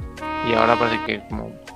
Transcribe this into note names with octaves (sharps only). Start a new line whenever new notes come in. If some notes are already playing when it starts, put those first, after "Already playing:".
D#4